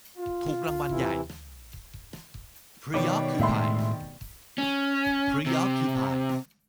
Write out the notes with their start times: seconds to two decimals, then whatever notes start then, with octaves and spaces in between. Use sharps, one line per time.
0.17 F4
0.90 C3 E3 E4
2.94 B2 D#3 G3 B4 C#5 G5 D6
3.39 F1 A2 G#3 E5 C6
4.58 C#4
5.46 C3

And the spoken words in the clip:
ถูกรางวัลใหญ่ preoccupied preoccupied